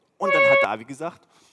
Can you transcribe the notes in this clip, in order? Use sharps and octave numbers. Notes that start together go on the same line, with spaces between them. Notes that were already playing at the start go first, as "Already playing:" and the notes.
C#5